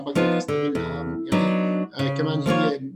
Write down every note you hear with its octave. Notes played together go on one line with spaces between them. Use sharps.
F3 B3 D#4 F4
D3
E2
F#3 B3 D4 D#4
C#3
F3 A#3 F4 C#5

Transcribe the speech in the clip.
بقدر أستغلها يعني آه، كمان هي